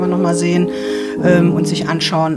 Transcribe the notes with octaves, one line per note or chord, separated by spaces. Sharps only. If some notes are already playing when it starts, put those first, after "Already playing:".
Already playing: G#3 D4 G#4 C5
G#3 C4 D#4 G#4
D#3 G3 A#3 D4 G#4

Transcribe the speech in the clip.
man nochmal sehen ähm, und sich anschauen.